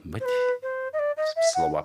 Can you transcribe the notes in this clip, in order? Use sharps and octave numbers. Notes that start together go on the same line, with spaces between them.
C5
B4
C5
D#5
D5
D#5
E5
F#5